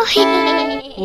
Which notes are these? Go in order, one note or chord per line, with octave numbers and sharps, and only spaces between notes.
C#4 E4 G4 A4 E5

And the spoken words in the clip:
嘿嘿嘿嘿。